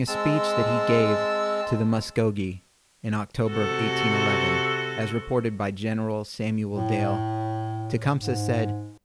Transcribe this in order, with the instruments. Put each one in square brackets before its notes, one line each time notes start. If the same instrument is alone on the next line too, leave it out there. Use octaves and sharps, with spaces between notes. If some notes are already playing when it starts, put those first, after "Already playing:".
[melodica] G#3 C4 A5 E6
[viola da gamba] C3 F#4 A4
[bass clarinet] A2
G#2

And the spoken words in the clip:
a speech that he gave to the Muskogee in October of 1811, as reported by General Samuel Dale, Tecumseh said,